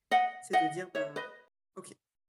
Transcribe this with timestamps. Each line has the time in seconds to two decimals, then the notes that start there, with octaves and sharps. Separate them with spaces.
0.11 D#5 F#5
0.53 D#5 F#5
0.95 C#5 E5
1.16 B4 D#5